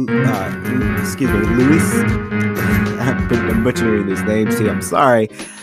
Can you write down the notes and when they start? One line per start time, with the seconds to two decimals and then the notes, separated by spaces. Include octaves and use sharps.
0.08 A#2
0.17 C3
0.41 F#2
0.64 G#2
0.81 G#2
0.89 F#2
1.24 F2
1.47 F2
1.60 F#2
1.67 G#2
1.76 F#2
1.91 A#2
1.96 G#2
2.31 G#2
2.56 F#2
2.68 G#2
3.02 F#2
3.30 F2
3.39 F#2
3.75 F2
4.10 F#2
4.46 A#2
4.64 F#2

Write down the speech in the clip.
uh, excuse me, Luis. I'm butchering these names here. I'm sorry.